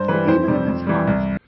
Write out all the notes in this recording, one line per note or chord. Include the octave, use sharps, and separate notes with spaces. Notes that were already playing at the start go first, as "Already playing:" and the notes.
Already playing: G2 C5
E3 G3 B4
F2 C5
C3 G3
F2
E3 G3
C2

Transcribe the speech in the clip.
Even if it's hot,